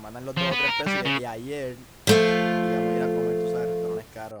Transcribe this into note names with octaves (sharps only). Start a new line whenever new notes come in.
F3
B3
A#4
G3
C#3
F3 A3 F4